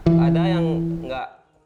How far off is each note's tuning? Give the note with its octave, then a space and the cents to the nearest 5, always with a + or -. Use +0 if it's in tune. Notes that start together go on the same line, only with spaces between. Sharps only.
E3 +15